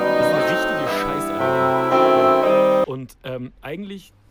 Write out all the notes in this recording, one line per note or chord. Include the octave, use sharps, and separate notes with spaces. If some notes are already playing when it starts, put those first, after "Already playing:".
Already playing: F#2 D#3 G3 B3 D#4
A2 F#3 C4
G2 E3 B3 E4
C3 F#3 A3 C4
F#2 D#3 A3 C4
D#3 G3 C4 D#4